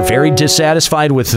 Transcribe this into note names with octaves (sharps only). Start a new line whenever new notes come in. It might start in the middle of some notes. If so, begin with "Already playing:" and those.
Already playing: F#3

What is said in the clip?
very dissatisfied with